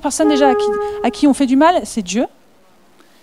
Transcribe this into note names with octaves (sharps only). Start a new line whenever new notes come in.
G#4